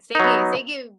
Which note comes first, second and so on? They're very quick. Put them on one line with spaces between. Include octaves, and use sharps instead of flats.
D#4 F#3 B3